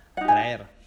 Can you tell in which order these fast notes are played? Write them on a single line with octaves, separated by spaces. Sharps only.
F#5 D#4 G4 G#5